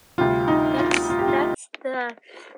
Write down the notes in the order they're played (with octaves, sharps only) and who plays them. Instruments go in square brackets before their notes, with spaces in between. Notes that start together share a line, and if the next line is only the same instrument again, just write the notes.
[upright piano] D2 C3 G3 F4
D#4
F4
F4
G4
F4